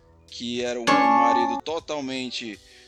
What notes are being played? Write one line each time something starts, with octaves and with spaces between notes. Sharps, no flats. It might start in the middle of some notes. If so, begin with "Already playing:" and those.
C#4 D4 C#5 C#6